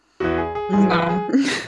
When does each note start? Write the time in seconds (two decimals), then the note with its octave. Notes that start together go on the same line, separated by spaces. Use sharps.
0.20 E2 E3 F#4
0.38 G#4
0.55 G#4
0.73 G#2 E3 G#4
0.91 B4
1.09 G#4